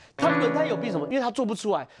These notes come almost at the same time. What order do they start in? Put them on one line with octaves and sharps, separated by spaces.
C#3 E3 C#4 D4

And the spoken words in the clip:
他轮胎有病什么？因为他做不出来。